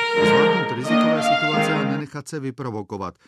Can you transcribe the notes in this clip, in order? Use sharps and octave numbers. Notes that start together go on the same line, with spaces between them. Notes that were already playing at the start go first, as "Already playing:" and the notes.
Already playing: A#4
D3 F3 G#3
D#3 A#3 D4 D#5
F5
D#3 G#3 C4